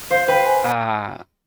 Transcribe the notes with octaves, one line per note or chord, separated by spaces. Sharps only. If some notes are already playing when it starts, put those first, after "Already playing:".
C5 F5
B4 G5
G#5